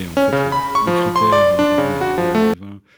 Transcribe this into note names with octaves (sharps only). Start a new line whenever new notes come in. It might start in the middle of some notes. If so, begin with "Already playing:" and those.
C#4
C#3
B5
C#6
F3
C6
D5
D4
C#3
F#4
F3
A3